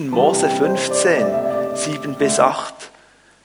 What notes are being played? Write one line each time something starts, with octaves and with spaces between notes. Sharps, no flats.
C3 E3 G3 A5
G5
C5
D5
C3 A3 D5
E5
D5
D3 A3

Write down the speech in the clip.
Mose 15, 7 bis 8.